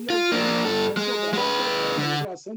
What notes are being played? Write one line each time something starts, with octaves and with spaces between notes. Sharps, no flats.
F4
A#3 D4
G2 A4
G#3
G#3 B4
D3